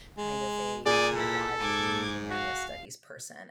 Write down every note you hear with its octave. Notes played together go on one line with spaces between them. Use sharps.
G#3
A#2 G#4 D5 D#6 G#6
E4 A4 B6
G#2 D6 G#6
F#4 F5